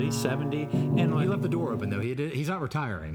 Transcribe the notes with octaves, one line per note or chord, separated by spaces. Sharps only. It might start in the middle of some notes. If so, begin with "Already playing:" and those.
Already playing: A#2 C#3
B2 D3
A#2 C#3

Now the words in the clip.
He's seventy, and like, He left the door open though. He did, he's not retiring.